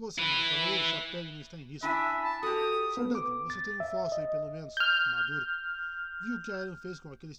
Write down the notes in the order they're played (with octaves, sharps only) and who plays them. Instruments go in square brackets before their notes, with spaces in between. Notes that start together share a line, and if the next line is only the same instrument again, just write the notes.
[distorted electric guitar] E4 B4
[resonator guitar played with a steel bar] D4 E4 G#5 [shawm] E5 [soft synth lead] B5
[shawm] A5
[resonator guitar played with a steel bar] F#4 G4 [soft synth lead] A4 [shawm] D#6
[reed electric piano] B3
D6
A6
E5
D#5
[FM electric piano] F6 G6